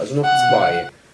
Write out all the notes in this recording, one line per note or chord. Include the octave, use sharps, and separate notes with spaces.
F#5